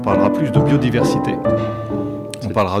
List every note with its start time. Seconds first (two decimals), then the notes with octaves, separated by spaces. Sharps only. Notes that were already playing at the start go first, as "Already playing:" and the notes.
Already playing: B2
0.11 B3 D4 B4
0.55 D2 A4
1.00 D3 G#3 C4 B4
1.45 A2 D5
1.90 G#3 D4